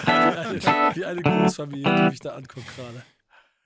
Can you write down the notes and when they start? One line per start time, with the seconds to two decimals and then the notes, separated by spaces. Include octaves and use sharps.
0.07 E3 B3 D4 A4 E5
0.67 B3 D4 A4 E5
1.26 D3 F#3 A3
1.86 E3 G3 B3